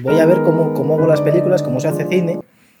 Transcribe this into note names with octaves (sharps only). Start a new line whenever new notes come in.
D#3 G#3 B3 A#4
A#4
D3 G#3 D#4 B4
D5
D#5
F3 G#3 D4 F4